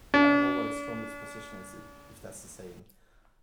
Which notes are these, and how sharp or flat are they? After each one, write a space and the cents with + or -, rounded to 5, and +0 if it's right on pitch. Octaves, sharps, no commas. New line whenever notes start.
D4 -40